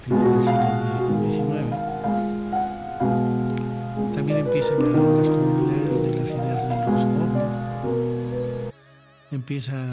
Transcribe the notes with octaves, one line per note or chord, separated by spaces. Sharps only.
B2 G#3 F4
F#4
G#4
F5
F#5
F#4
D#3 G#3 G#4
G#4
A#4
F5
D#5
F5
F#5
A#2 G#3 F5
F#5
B2 G#3 F5
G#4
A#2 G#3 G#4
D5
B4
A#4
D4
D#3 A#3 D#4
F4
D#4
F4
F#4
G#4
B4
D#3 F#3 A#3 A#4
D#5
F5
F#5
F5
B2 G#3 F5
D5
B2 A#3 A#4
B4